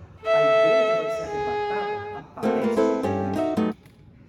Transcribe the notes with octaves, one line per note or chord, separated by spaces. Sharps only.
A4 E5
G#4
A3 A#3 C4 F#4 A4
A#3 F4 G4 B4
C4 E4 A4 B4
G2 G3 C#4 G4
D#4 F#4 E5
F#3 G3 A3 B3 D#4